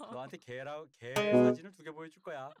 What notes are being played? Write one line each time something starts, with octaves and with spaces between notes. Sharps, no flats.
G#3
B2